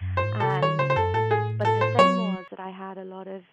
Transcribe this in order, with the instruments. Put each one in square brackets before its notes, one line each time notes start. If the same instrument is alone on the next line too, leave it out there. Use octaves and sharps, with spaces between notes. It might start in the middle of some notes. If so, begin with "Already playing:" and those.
Already playing: [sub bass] F#2
[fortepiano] C5
[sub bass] G#2
A2
[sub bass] C3 [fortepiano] A4
[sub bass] C#3
[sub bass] D#3 [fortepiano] C#5
[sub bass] C#3 [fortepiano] C5
[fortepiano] C5
[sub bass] F#2 [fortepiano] A4
[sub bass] A2 [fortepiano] A4
[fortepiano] G#4
A4
C5
[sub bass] F#3 [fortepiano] C#5